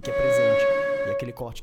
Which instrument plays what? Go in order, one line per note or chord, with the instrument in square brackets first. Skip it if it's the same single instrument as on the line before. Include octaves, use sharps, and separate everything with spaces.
[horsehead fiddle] C#5